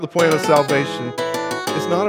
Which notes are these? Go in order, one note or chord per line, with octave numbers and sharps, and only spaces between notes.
A2 F#3 G#4
F#4
A4
G#4
G#2 E3 G#4
A2 E3 E4
D4
F#4
G#2 F#3 G#4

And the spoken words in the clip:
the plan of salvation. It's not